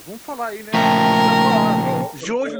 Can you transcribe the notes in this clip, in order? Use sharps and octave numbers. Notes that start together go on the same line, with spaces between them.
A#2 C#3 F3 A3 A#4 E5 G5 A5